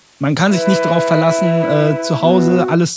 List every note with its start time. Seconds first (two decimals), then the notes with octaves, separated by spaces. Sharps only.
0.51 E4 B4
2.22 B3 F#4